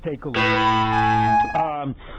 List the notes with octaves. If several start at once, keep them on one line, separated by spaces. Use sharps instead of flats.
A2 B4
B5
G#5